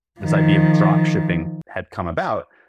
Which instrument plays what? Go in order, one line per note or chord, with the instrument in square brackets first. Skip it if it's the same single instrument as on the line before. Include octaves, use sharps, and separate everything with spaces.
[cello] D#3 F3